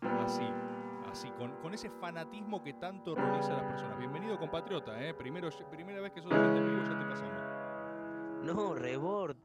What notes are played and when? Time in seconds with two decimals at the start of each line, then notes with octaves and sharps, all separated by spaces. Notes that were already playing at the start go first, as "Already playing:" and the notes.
0.02 A#2 G3 B3
3.16 C#3 G3 B3
6.30 C#3 E3 G#3 C#4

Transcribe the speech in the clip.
Así. Así, con, con ese fanatismo que tanto horroriza a las personas. Bienvenido, compatriota, ¿eh? Primero, primera vez que sos oyente en vivo ya te pasamos. No, Rebord.